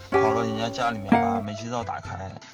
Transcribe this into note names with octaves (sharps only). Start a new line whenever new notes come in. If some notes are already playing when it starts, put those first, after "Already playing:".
C#4 G4 G#5
A#3 F5 F#5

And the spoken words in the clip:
跑到人家家里面把煤气灶打开，